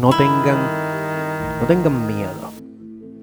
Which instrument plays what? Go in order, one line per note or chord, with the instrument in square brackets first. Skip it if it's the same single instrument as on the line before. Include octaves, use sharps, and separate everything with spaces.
[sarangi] D#3 [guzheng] E4